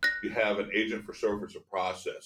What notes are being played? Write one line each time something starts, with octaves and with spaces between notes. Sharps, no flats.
F#6 A#6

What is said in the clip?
you have an agent for service of process.